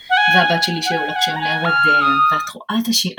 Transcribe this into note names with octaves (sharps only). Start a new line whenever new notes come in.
F#5
G#5
F#5
G#5
F#5
A#5
G#5
F6
D#6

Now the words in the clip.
והבת שלי שהיו לה קשיים להירדם, ואת רואה את הש...